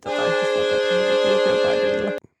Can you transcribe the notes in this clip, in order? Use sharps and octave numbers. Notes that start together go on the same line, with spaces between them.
D4 G#4 C5